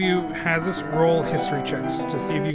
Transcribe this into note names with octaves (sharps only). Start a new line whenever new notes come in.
E3 F#5
G#2
E3
G2
G2
D3
E2 F5
G3
E2
G5
G3 F#5
C3
D#3
E3 G5
B3
G3
G3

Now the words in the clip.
you has this, roll history checks to see if you